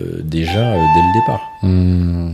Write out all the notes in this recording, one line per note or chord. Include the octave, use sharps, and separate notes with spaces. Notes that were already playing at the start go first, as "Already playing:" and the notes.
G5
A5